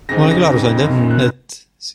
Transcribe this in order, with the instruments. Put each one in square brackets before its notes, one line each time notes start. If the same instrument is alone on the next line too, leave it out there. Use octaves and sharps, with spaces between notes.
[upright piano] F2 C#3 G#3 C4 D#4 A#6
A#6
F#2 D#3 A#3 C#4
F#6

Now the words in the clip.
ma olen küll aru saanud jah mm, et